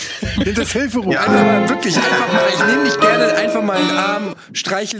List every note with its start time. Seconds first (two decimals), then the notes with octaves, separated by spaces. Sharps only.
0.24 B1 F2 A2
1.27 A#2 G3 G#3 C4 F4 A4
1.96 F#4 A#4 B4
2.27 F3 G3 F#4
2.57 C#3 A3
2.99 E2 D#4 D#5
3.74 F#3 D4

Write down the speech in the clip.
das Hilferuf. Ja. Einfach mal, wirklich, einfach mal, ich nehme dich gerne einfach mal in den Arm, streichel